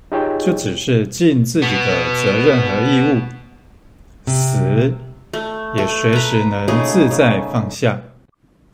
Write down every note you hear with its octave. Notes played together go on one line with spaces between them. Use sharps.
D#4 F4 G4 G#4 C#5 G5
B2 B3
C3
A3
A3
B4 A#5
C#3 A3 D#4 G#4
C#3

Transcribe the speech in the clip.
就只是尽自己的责任和义务，死也随时能自在放下。